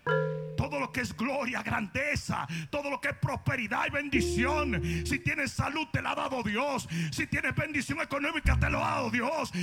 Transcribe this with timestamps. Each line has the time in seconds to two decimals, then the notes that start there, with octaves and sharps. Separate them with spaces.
0.07 D#3 A4 C5
4.15 D#2 F4
8.45 D2 B2
8.70 A2